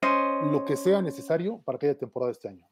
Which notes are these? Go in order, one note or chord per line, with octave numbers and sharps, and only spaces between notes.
C#4 C5 D#5